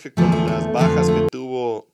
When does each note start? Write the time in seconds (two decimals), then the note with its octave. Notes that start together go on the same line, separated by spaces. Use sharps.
0.17 E2 D3 F3 A3
0.32 A3
0.48 A3
0.77 F2 D3 F3
1.08 A3